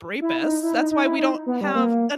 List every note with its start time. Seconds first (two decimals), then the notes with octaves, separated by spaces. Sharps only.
0.22 E4
0.42 D#4
0.63 E4
0.76 D#4
0.91 D#4
1.05 E4
1.19 D#4
1.46 B3
1.61 G3
1.75 A#3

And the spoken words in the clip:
rapists. That's why we don't have a